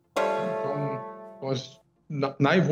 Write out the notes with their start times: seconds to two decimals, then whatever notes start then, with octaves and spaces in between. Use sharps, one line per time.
0.16 F3 G3 A3 C#5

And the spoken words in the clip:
Né? Então, nós, na, na